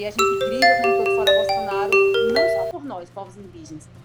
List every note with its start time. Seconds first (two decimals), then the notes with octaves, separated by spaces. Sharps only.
0.19 G4 E6
0.41 C5
0.62 F5 A6
0.84 G4
1.06 G4
1.27 D5
1.49 G5
1.71 G4
1.93 G4
2.14 A#4
2.36 E5